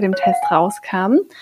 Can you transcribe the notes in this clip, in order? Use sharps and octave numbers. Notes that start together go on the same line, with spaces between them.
C#5
F5
F#5
G#5